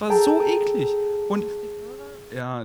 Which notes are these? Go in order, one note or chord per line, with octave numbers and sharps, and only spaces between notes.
G#4 A4 G5 A5 A#5